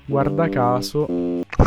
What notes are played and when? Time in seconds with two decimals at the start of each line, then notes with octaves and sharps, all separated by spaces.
0.10 A2
0.19 G2
1.09 F2